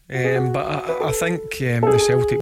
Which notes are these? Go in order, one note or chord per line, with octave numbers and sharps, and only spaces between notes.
F#4
G#4
F#4
B4
A4
A4
G#4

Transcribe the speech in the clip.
Um, but I- I, think um, the Celtic